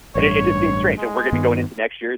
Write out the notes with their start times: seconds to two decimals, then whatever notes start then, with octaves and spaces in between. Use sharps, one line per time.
0.15 A1 G2 C#5
0.98 G#3
1.32 G2 D#3 B3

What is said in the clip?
and it, it just seems strange. And we're going to be going into next year.